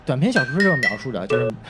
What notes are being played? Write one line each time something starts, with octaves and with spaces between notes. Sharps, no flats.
G6
A#6
B6
A4 C#5